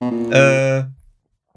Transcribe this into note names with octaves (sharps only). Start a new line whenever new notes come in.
B2
A#2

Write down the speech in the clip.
äh,